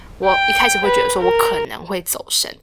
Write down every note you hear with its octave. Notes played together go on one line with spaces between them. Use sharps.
G5
B4
A#4